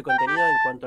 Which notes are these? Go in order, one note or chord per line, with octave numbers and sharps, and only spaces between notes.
G5
A#5
G4
A5